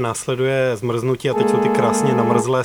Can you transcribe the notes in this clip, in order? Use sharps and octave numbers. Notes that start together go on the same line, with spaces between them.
G#3 A#3 G#4 A4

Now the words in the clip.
následuje zmrznutí a teď jsou ty krásně namrzlé